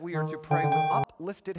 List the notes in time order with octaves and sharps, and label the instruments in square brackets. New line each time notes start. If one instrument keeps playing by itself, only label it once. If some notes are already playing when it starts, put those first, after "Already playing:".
[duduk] D#3
[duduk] D3 [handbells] G5
[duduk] D3
[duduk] D#3 [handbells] G5
[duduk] C#3